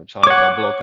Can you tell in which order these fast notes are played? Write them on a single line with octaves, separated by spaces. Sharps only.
D6 C#5 F#5